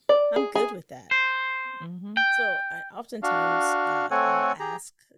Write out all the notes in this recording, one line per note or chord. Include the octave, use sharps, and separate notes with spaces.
D5
G#4
G#4
C5
G5
D4 F#4 F5
A3 C4 A4 C#5 F#5 G#5
G4 G#4 A#5